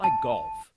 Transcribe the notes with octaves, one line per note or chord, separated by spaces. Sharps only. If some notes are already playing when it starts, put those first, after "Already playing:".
A5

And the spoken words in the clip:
like golf.